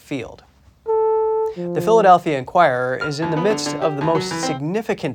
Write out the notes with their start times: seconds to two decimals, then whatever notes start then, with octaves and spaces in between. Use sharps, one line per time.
0.88 A4
1.57 F3
3.01 F6
3.22 D#2
3.37 B3
3.50 D3
3.66 D3
3.82 G4
4.01 D#2
4.15 F#3
4.31 E3
4.43 C4